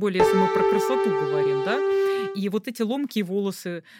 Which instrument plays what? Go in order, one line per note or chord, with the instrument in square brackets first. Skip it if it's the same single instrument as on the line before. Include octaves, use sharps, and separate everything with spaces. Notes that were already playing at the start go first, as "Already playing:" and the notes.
[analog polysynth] G4 [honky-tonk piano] A4